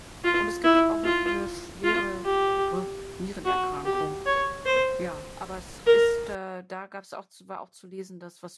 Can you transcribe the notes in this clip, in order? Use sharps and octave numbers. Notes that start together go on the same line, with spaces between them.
F4
E4
F4
F4
G4
F#4
G4
C#5
C5
A#4